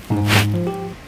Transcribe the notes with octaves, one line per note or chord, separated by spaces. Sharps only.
G#2
F3
G4